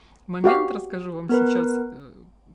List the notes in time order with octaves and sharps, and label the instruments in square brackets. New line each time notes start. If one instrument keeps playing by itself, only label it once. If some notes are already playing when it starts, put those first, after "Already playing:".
[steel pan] F#4 G4 F5
[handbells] B3 A#4 B4